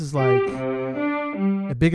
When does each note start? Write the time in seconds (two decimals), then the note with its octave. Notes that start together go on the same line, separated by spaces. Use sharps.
0.16 G4
0.50 C3
0.99 D4
1.37 G3